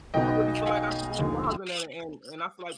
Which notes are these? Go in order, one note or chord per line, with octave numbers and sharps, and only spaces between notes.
B1 B2 B3 D#4 D#5 G5
F5 G#5
D#2 D3 F3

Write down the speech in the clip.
I really feel like I should be involved in that, and and I feel like